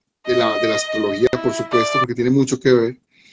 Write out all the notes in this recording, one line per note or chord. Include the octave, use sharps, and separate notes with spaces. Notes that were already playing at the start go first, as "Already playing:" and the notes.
D#5
E4
D5